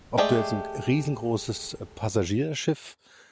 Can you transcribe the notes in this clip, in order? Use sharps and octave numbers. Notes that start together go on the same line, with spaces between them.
G#3 A3 G4 G#4 D5